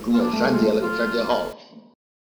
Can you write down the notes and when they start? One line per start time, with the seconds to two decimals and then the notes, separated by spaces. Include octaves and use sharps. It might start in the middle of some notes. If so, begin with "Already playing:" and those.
0.14 F4
0.21 D4
0.33 A3
0.45 G#3
0.52 F#3 A3 F4
0.83 F4